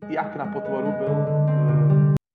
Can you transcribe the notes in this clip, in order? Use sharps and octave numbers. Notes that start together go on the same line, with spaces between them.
G#3
G#3
G#3
B3
G#3
D3
D3
C4
C3
G3